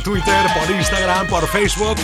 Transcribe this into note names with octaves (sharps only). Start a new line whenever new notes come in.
A5
D#5
D#5
D#5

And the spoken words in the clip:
Twitter, por Instagram, por Facebook,